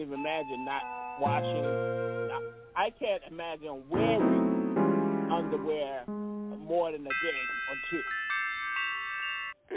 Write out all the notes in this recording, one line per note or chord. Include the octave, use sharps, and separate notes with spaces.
A5
B3
A#2 C5
A#4
E2 A2 C#3 E3
F#3 A3 B3 C4 D#4 E4
E3 G3 G#3 C#4 F4
G#3
E6 G6 B6 C7 D#7 E7
D#7 E7
E6 A6
D6 G6 C7 C#7
C#6 D6 B6 E7 F7
F7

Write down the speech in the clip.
even imagine not washing. I can't imagine wearing underwear more than a day or two. You